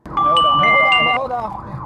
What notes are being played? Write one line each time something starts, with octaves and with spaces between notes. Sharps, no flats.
D6
F#7
C7
F7